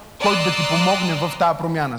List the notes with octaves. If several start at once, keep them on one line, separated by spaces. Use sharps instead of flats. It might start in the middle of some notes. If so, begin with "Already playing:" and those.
D5 A#5 C6 D#6 E6 F#6